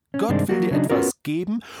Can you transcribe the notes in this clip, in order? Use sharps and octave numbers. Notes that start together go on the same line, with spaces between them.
C#4
G2 C3 D#3 G#3 C4 D4
F#3 A#3 F#4
C#3 F#3 D4 D#4
B3 C#4 F4 F#4 A#4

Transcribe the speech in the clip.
Gott will dir etwas geben